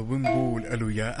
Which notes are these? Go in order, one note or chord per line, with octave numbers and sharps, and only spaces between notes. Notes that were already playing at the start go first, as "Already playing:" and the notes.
E4 E5 F5